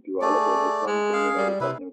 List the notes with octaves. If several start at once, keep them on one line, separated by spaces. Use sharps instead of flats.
A3 G#4 D5
G#3
G#4 F5
G3
C3 E4 B4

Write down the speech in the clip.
diwales orang Islam sing minoritas ning